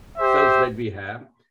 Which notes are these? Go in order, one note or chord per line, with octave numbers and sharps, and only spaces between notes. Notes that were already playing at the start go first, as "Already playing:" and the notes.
G4 C5 E5